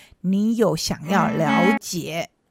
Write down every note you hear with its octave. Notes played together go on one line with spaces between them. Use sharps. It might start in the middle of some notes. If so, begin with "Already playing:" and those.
G3 A3
A3 C#4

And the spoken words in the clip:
你有想要了解